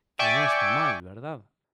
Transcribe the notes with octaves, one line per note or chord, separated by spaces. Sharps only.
D5 E5 G5 G#5 C#6 D6